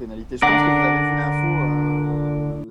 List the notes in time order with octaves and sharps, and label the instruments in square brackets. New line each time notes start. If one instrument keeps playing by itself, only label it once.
[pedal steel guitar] D3 D4 A#4 [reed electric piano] F#5 D6